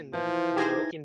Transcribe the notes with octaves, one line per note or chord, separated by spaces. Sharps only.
E3 F3 C5
D#4 G4 G#4 C5 G#6 A#6